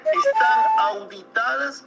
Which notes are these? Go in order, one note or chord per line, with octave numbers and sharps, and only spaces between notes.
D#5
D6
C#5
A5